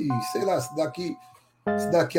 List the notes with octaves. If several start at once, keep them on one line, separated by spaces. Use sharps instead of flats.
F#5 C6
G2 G#3 G#4 D#5 F5 A6